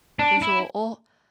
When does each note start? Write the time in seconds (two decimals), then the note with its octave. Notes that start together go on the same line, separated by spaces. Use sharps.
0.19 D4
0.42 E4